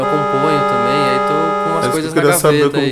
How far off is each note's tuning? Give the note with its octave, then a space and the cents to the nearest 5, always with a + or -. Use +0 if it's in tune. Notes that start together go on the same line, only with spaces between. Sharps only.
G3 +5 G#4 +0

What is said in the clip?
Eu componho também, aí tô com umas É isso que coisas eu na queria gaveta saber como aí.